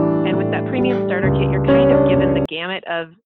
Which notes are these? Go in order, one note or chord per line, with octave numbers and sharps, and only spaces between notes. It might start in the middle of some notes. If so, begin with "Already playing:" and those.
Already playing: A2 E3 G3 D4
A2
G3
C#2
G3 C#4
D4
C#2